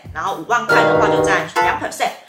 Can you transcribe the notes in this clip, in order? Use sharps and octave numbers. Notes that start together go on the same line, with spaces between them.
G2 B2 D#3 B4 F5 F6
F4 A4 B4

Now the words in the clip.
然后五万块的话就占两 percent。